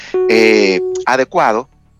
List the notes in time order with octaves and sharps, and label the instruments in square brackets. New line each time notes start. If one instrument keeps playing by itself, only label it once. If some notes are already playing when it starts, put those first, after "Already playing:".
[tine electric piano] F#4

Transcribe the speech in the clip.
eh, adecuado,